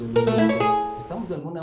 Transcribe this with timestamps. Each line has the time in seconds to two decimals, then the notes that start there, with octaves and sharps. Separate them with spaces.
0.16 A#4
0.27 A3
0.38 E4
0.49 C#5
0.60 G#4